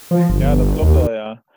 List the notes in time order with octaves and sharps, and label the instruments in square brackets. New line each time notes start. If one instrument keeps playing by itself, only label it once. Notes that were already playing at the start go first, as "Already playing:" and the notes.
[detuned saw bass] F3
G1
D#2